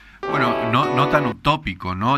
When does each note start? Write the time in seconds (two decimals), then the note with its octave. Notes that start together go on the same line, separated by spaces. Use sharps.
0.23 B2 A3 C#4 E4 G4
0.83 C#3 E3 B3 D4 F#4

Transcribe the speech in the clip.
Bueno, no, no tan utópico, ¿no?